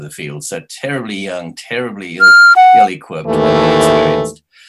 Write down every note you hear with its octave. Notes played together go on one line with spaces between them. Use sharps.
F6
F#5
D#2 A2 E3 A3